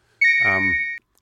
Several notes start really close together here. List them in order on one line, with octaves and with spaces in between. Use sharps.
C#7 A#6 D7